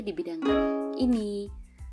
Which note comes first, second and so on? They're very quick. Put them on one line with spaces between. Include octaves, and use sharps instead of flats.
C#4 G#4 D#5 E4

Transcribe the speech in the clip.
di bidang ini